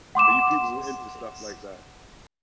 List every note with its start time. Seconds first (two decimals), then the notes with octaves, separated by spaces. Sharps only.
0.15 F#5 C6 D6 E7